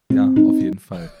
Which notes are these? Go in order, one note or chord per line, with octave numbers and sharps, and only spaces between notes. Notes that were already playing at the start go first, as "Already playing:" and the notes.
C4
D#4